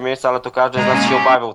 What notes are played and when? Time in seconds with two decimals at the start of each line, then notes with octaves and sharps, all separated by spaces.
0.77 C3 G#3 A#5
0.94 A#3 C#4 G#5
1.08 G4